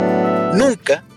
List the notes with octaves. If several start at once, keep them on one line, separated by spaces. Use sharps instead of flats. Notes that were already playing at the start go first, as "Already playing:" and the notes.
Already playing: A2 F#3 B3 D4
E5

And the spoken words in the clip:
Nunca